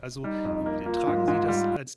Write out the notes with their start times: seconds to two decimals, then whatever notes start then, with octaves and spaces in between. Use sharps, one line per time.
0.24 G3 D#4
0.45 F2
0.66 A#3
0.86 A#3 F4
1.07 G#2
1.28 G#2
1.48 G3